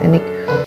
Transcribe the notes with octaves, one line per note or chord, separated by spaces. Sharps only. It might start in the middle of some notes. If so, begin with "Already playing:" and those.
Already playing: F#2 D3 A4
A4
D3 B4